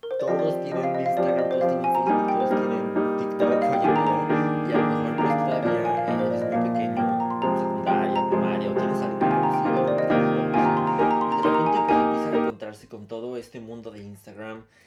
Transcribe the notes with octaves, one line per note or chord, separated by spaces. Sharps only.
A#4
C5
D5
F3 C4 G4 D#5
D5
F3 C4 G4 D#5
F5
D#5
F5
F3 C4 G4 D5
D5
D#5
C5
F3 C4 G4 F5
G#5
A#5
G3 A#3 D#4 G#5
G5
C5
G3 A#3 D#4
G3 A#3 D#4
G3 A#3 D#4 D5
D#5
F5
G5
D#3 A#3 D4 G#4 G#5
A#5
A#5
D#3 A#3 D4 G#4
D#3 A#3 D4 G#4
D#3 A#3 D4 G#4 A#5
F5
F5
D#5
A#2 F3 A#3 D5
G#5
F5
A#2 F3 A#3 D#5
C5
D5
D#5
A#2 F3 A#3 F5
F5
A#2 F3 A#3 G5
G5
A#5
C6
C3 F3 G#3 C4 A#5
A#5
C3 F3 G#3 C4 G5
A#5
C3 F3 G#3 C4
C3 F3 G#3 C4
C3 D#3 A#3 F4 G5
G#5
A#5
G5
C3 D#3 A#3 F4
C5
D5
D#5
C3 D#3 A#3 F4 D#5
C3 D#3 A#3 F4 G#5
A#5
C6
A#5
A#3 D#4 G4 A#4 G#5
A#5
C6
A#5
A#3 D#4 G4 A#4 C6
A#5
G#5
A#5
A#3 D#4 G4 A#4 G#5
A#3 D#4 G4 A#4